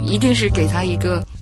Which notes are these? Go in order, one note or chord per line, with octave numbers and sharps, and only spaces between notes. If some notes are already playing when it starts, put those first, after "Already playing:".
Already playing: A2
G2
G2